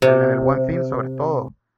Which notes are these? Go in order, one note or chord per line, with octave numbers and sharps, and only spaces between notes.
C3